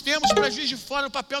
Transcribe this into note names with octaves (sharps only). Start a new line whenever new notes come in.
G5
D#5
G#4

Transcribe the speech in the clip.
temos para Juiz de Fora, o papel